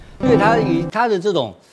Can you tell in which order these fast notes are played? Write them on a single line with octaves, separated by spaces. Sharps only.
G3 C4 D3 F3 E3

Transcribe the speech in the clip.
因为他以他的这种。